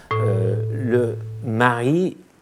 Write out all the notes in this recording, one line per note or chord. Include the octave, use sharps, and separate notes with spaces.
A2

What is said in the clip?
le mari